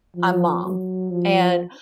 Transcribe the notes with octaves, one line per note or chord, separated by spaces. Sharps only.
F3
F#3
F3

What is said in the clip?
I'm mom. And